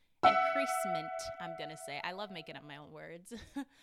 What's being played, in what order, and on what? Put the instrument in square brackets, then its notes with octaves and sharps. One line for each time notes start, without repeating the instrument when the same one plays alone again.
[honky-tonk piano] E5 F#5 E6